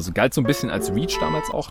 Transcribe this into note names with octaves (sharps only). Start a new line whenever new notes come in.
F4 C#5
A3 F#4 G4
A4 B5